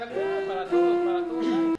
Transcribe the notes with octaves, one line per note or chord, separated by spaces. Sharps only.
G4
F4
E4